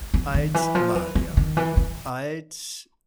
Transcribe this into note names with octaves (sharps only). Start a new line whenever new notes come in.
E3
D#3
E3
F3
E3
E3
D#3
E3
E3